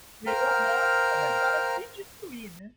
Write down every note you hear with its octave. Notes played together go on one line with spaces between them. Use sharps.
A#4 C5 F5 G5 A#5 F6